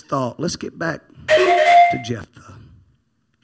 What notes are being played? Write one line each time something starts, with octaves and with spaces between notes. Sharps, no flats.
D#5
F#4
F5
D#5
F5